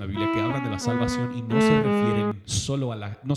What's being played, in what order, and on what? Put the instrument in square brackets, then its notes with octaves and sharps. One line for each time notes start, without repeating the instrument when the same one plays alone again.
[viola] E4
C#4
B3
A3
G#3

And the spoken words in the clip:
la Biblia que hablan de la salvación y no se refieren solo a la, no